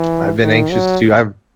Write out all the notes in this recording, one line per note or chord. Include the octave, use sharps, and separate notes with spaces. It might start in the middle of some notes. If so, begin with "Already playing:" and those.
Already playing: E3
D#3
F#3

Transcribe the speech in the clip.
I've been anxious to. I've